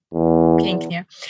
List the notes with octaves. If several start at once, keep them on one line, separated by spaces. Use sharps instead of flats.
E2